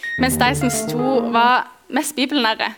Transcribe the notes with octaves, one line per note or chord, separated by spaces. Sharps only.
A#6
E2
D#2
D3
F5
A3
D#3
G#4
A#3
A3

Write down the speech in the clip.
Mens de som sto, var mest bibelnære.